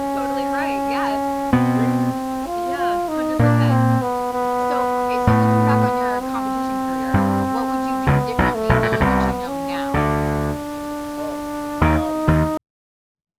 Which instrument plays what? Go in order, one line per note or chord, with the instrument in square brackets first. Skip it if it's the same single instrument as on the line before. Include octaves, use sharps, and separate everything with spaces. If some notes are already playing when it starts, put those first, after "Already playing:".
Already playing: [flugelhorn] C#4
[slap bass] B2 B3 [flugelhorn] C4
[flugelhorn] F4
F4
D#4
[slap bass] A#2 A#3 [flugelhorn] D4
[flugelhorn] C4
B3
B3
[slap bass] A2 A3
[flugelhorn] C4
[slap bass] G2 G3
[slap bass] C#2 C#3 [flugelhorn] B3
[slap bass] B1 B2
[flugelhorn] A3
[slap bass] B1 B2
A#2
B2
[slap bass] C2 C3 [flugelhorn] B3
[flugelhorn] C#4
[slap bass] D2 D3 [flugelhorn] D4
[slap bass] D#2 D#3 [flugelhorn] D#4
[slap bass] D#2 D#3